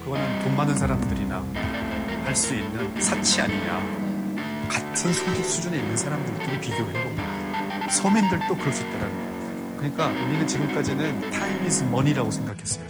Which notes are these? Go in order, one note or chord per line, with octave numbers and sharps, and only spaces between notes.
C3 G3 D#5
A2 A3 C4 D#5
D5
C5
A#4
C5
A#4
A4
G4
D3 G3 A#3 D#4 G4
A4
C5
A4
D3 A3 D4
F#4
F#2 D#3 F#3
A4
G4
A#4
C5
G2 D3 G3 D4 D5
A5
G5
A5
G5
A5
A5
A#5
A5
F#2 F#3 A#3
G2 F#3 C4 D#4 D5
A#4
A4
F#4
G4
F#4
G4
A4
A4
D#3 G3 C4 F#4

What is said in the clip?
그거는 돈 많은 사람들이나 할 수 있는 사치 아니냐. 같은 소득 수준에 있는 사람들끼리 비교를 해본 겁니다. 서민들도 그럴 수 있다는 겁니다. 그러니까 우리는 지금까지는 time is money라고 생각했어요.